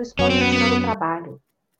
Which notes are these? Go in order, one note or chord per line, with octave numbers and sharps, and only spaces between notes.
F#2 C#4
C4
B3
B3